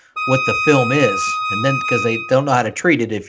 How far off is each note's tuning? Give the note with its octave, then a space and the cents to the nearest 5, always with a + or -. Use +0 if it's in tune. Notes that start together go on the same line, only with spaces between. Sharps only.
D#6 +15